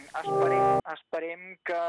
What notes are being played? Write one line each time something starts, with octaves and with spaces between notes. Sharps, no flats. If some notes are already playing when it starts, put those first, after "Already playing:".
C3 D#3 G3 G4